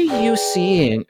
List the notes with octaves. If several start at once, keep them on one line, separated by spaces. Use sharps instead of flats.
G#4 B4 D5 G5